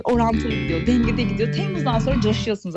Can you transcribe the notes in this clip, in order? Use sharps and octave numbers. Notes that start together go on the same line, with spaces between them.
D2
D2
C3
D2
D2
E1
G3
D3
G3
D3
E1
E1
G3